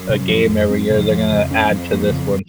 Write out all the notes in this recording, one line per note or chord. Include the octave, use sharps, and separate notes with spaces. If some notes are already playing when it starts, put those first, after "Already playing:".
Already playing: F#2
C3
F3
F2
C4
F2 C3
F3
C#3
C#4
F2 F3
A#3
C#3